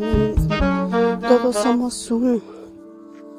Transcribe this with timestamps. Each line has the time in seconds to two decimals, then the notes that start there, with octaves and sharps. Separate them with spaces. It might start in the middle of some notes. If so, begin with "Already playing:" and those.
Already playing: D#4
0.13 C#3
0.37 D#3
0.49 D#4
0.60 F#3 C#4
0.91 A#3
1.22 A#3
1.53 G#3
1.62 A#3